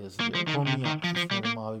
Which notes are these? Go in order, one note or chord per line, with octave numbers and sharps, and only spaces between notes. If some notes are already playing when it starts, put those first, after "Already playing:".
A#3
F3
D#3
C3
D#3
F3
F3
G3
A#3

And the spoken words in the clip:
yazılıyor. Kombin yapmış üstünde de mavi